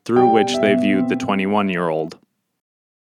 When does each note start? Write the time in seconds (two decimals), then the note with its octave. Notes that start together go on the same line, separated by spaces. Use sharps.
0.16 G3 G5
0.42 B2
0.54 E5
0.67 B2
0.93 C4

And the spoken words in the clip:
through which they view the 21 year old.